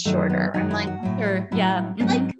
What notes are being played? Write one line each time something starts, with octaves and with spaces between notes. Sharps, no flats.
F#2 D#3 F#3 A3
B3
F#2 D#3 F#3 D#4
E4
F#4
A2 F#3
A2 F#3 E4
G#2 F#3 C#4